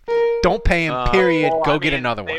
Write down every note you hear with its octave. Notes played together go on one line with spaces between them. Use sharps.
A#4
B4